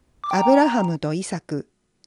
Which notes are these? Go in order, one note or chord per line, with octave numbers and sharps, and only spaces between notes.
D6
G5
A#5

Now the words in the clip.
アブラハムとイサク